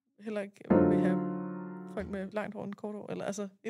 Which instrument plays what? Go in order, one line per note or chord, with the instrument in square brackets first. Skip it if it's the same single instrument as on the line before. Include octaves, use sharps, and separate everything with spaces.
[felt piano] D3 F#3 D#4 F4 A4 C5